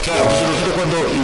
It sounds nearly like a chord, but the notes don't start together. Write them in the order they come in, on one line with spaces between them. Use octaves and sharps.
G#5 G#4 E5 C#5